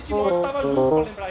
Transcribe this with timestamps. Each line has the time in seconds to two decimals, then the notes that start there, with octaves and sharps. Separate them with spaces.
0.11 G#3
0.24 G3
0.30 F3
0.63 C#3
0.76 C3
0.91 D#3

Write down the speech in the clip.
Timóteo estava junto para lembrar